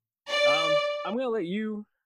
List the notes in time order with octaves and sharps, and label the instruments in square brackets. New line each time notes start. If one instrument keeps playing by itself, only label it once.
[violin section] D5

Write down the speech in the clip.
Um, I'm going to let you